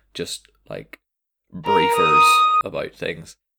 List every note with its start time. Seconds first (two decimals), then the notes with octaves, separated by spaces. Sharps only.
1.65 A#4
1.96 D#6